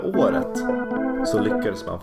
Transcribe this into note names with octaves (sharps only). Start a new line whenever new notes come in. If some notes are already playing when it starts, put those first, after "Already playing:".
A3 C4
B4
B3
B4
B3
C4 E4
E4
B3
B4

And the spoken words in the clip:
året så lyckades man